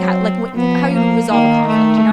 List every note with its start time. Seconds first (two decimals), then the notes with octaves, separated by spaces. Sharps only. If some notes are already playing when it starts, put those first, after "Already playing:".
Already playing: F#3 C4
0.55 F3 B3
0.93 A#3
1.30 D#3 A#3
1.67 A3